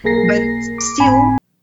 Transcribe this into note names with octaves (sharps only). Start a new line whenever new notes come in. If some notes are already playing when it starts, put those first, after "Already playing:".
B1 A#3 G#4 A#4 A#6 C7
D6
G1 A2 C4 G#5 B5